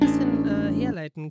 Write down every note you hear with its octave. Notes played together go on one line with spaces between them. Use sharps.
A1 C#4 D4